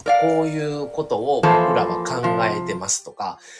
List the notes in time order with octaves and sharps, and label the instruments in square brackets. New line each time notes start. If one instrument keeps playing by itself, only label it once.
[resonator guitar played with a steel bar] A#4 D5 F5
E3 F3 A#3 A4 C5
C3 F3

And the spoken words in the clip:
こういうことを僕らは考えてますとか、